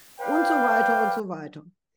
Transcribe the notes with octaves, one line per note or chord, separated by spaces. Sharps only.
B4 C5 D5 F5 G5